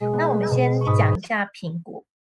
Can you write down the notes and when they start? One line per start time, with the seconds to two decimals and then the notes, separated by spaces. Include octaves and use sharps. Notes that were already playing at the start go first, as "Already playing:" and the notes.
Already playing: B2 G#3
0.13 B3
0.51 B2
0.81 C#6
0.86 G#2 B5 D#6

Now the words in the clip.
那我们先讲一下苹果，